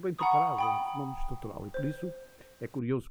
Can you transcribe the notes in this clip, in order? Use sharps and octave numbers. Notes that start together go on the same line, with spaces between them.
F#5 G#5 A#5 B5 C#6 D#6
G5 B5 D#6
C5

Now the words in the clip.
bem preparado, é um fenómeno estrutural. E por isso é curioso